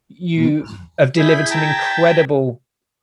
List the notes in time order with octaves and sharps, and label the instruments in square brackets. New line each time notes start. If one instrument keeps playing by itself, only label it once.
[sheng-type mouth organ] E4 G#4 [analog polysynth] G6 G#6 B6
[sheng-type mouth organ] G5 A5 A#5